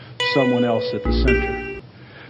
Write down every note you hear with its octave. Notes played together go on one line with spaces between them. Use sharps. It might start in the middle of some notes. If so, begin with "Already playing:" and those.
B4
A#1
G4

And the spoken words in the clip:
someone else at the center.